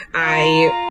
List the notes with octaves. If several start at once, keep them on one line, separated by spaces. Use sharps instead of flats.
F4 F5 A#5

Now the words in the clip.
I